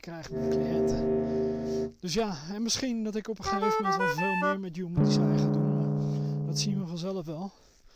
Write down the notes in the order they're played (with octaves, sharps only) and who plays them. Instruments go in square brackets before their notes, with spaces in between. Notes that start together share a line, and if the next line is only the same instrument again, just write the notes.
[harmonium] D#2 C3
[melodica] G4
A4
G4
B4
A5
D4
[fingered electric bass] D3 G#3